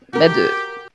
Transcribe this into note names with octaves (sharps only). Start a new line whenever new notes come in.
F#4 G4 A#4